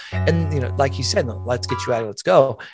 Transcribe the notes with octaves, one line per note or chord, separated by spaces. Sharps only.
F#2 E5 A#6
B5 D6 E6 F6 G#6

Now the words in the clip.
And you know, like you said, let's get you out. of here, Let's go.